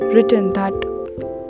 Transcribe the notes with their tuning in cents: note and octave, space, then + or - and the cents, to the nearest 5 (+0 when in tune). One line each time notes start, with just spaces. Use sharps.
A#3 +0 G4 +0